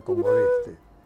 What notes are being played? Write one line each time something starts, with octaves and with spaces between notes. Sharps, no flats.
F#4
F4
B4